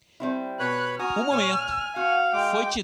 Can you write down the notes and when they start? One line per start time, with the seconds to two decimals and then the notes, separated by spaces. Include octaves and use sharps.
0.20 G3 C4 E4
0.60 B2 B4 C#5 B5 F#6
0.99 F#4 G#5 A#5 D#6 F6
1.30 A#2 C#5 G#5
1.96 F#4 F5 F#5
2.33 G#3 G5 D6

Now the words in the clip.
O momento foi te